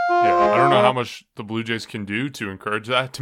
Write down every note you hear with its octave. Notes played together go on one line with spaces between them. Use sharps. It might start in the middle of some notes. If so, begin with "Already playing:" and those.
Already playing: F5
F4
C5
G#3
F4
G#3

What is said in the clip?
Yeah, I don't know how much the Blue Jays can do to encourage that to